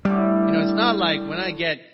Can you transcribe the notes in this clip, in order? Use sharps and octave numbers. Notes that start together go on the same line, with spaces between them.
A2 D3 G3 D6